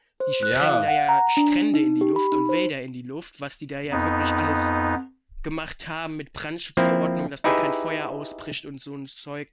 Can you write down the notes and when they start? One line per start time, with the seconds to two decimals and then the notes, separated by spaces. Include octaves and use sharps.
0.20 C5
0.43 F#6
0.65 F5
0.88 F#5
1.09 A#5
1.37 D4
1.74 D#4
2.01 G4
2.16 B5
2.32 D#4
2.49 C5
3.92 F2 B3 D#4
6.77 F3 A#3 C4 E4
7.44 D#4 E4 G4 G#4 B4 E5